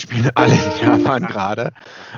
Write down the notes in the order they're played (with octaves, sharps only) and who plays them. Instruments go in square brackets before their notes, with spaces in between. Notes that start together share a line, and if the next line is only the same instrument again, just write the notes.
[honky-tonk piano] D#4 A4 A#4
[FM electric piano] D4 F4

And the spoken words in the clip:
Spielen alle in Japan gerade,